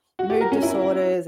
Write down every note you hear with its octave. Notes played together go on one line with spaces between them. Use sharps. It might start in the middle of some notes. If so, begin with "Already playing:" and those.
F#4
G4
A#4
C#4
E4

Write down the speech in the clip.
mood disorders